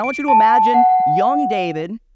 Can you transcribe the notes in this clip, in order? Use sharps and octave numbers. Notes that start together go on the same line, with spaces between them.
D7
A5
F#5